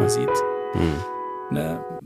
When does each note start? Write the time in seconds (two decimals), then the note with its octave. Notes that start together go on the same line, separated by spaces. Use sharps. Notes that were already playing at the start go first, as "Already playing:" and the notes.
Already playing: F#4 G#4
0.28 B4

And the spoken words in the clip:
mal sieht. Mhm. Ne?